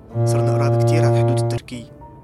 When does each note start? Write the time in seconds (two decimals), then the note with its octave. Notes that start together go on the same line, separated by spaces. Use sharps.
0.13 A#2